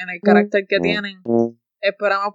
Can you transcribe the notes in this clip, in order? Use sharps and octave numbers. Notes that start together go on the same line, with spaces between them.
G#3
F2
A#2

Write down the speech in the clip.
en el carácter que tienen. Esperamos